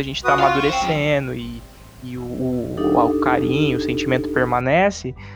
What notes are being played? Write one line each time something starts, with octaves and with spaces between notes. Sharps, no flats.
F#4 B4 D#6
F4 F#4 F5 C6
C#6
C5 G5
G2 F3
D4 D#4 G4 A4